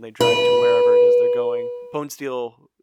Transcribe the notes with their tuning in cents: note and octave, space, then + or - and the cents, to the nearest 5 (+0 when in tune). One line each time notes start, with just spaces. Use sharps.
B4 -20